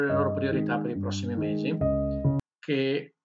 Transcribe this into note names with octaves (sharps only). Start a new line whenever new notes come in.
G2 D#5
D#3 G#3
G2
D#3 G#3
C#2 D#5
C#3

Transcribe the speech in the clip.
le loro priorità per i prossimi mesi, che